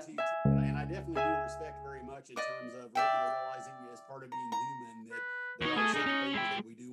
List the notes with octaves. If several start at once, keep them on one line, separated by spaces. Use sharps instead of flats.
E5 G#5
C#2
G#4 E5 G#5
D5 D#5 D6
D5 E5 G5
A#5
A#5
B4
D#2 D#4 C#5
A3 G#4
D4 D#4 G#4
C#4
G#3 E4 G5